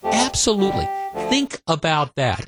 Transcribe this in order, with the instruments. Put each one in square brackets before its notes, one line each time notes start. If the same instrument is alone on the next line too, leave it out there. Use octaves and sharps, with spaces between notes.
[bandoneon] F2 F3 A3 G4
F2 D3 G3 G4
D2 D3 F3 A3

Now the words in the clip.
Absolutely. Think about that.